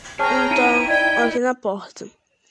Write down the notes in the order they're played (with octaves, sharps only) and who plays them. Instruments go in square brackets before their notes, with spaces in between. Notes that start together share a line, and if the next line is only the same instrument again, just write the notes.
[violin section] C4 G5 A#5 [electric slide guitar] G#4 [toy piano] C#5 A5 C#6 [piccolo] F6
[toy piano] D#4 [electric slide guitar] E4 [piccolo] D#7
[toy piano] D5 D#5 [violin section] G5 [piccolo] G#6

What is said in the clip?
um toque na porta.